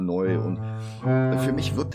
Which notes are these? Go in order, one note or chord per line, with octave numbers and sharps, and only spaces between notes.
A2
A2
C3
G1